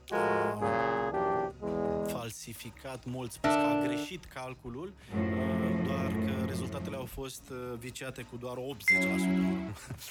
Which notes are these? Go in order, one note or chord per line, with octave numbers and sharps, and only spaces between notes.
F3 G#3 F4 F#4 A4 A#4
A#2 C#3 F#3 G#4
A#1 F#2 E3 D4 G4
E2 G#3
D3 D4 A#4 E5
F#2 A2 F3
F#3 C#4 E4 C7